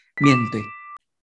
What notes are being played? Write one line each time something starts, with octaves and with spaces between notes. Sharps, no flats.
B6
D6
E7